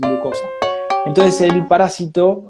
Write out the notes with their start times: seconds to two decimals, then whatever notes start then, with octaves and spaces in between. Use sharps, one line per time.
0.03 F4 D5
0.32 C5
0.62 F#4 C#5
0.90 G4
1.20 C#4
1.50 C#4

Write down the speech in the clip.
glucosa. Entonces el parásito,